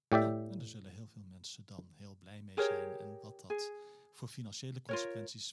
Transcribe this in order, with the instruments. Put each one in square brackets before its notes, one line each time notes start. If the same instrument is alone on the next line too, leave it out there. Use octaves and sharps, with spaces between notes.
[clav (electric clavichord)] A2 G4 D5 E5
[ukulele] G4 G#4 A#4 C#5
G#4
F4 A#4 C#5